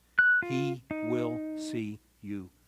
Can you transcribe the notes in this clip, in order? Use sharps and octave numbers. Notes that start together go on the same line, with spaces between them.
F#6
F4
D#4